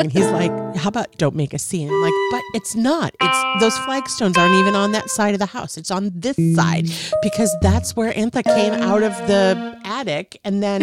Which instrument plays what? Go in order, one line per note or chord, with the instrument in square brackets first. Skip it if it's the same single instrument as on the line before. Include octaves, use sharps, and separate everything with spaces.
[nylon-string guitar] C3 G#3 E4 A4
[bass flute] G4 [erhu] B5
[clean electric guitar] C4
C5
[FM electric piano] E3
D#5
F2
[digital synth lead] A#3 [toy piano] B4 D#5 F5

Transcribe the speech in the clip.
And he's like how about don't make a scene? I'm like but it's not. It's those flagstones aren't even on that side of the house. It's on this side because that's where antha came out of the attic and then